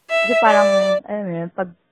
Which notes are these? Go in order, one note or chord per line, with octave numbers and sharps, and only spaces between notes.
E5
D5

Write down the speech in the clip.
Kasi parang, alam mo yun, pag,